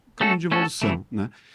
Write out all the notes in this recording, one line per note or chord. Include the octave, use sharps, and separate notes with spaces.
A3 C#4 F#4 A4
A3 C#4 F#4 A4
C#3 E3 A3